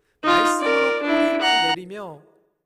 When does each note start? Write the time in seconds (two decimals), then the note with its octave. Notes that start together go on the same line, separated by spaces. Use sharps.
0.23 D#4 F4
0.60 A#4 D5
1.02 D4 E4
1.41 F#5 A#5